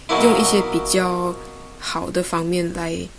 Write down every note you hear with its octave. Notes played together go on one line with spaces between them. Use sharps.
B2 F#3 A#3 E4